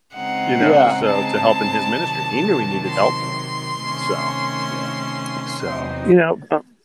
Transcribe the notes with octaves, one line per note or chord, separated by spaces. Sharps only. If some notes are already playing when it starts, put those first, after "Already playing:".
C#3 G#3 C4 D#4 F#5
A5
C3 D#3 F#3
C6
C3 D#3 A3 C#4
E2 C3 F#3 C4 D#4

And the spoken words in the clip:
you know Yeah. so to help in his ministry he knew he needed help so Yeah. so you know uh,